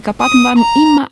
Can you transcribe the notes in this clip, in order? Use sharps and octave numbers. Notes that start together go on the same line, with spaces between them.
D#6
A#5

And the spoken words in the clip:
Karpaten waren immer